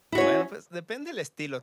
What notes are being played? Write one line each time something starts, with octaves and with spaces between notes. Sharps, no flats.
C#4 E4 F#4 C#5